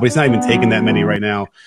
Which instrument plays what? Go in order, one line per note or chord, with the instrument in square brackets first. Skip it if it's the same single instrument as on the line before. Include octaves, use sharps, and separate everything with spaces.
[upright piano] D4
B3
F#3
B3
E3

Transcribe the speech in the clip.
But he's not even taking that many right now.